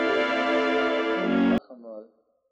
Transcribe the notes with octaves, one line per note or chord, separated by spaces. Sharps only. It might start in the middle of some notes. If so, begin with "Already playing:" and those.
Already playing: C4 E4 A4 D5 F5
F#3 A#3 C#4